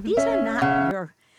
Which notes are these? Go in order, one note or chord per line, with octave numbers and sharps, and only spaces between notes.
C#4 E5
C#3 F#5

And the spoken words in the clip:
These are not your.